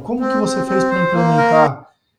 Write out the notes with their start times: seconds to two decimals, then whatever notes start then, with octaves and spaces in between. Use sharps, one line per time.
0.20 C4
0.43 C4
0.66 C4
0.90 C5
1.14 A#3
1.37 A#4